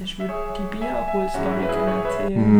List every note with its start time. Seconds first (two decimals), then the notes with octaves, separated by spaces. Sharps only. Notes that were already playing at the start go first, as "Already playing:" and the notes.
Already playing: E3
0.20 E5
0.28 G#4 C#5
0.81 E5 G#5
1.08 E5 G#5
1.34 G#2 E3 C#4 F#4
1.51 E4
1.63 B4
1.69 E4 G#4
1.87 G#4 C#5
2.04 B4 E5